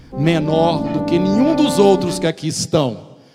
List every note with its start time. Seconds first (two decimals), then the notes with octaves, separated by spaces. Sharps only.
0.13 G3 C4
0.33 F#2
0.43 D4
0.52 F#1
0.73 A1 D4
0.93 G2
1.13 D3
1.34 C4
1.54 C4
1.75 C4
1.94 F#3